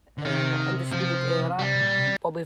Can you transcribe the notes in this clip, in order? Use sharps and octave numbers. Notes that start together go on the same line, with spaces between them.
D3
C3 D#3
F3
C3 G3
C3
A#2
C3